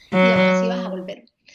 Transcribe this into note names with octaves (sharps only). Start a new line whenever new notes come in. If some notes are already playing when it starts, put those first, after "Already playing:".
F#3